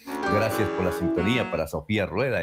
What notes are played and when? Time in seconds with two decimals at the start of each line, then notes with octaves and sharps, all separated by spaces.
0.07 D2 C#4
0.23 C#4 G4 D5
0.49 F#2 E3 G#4
1.00 E4
1.18 F#3 A#3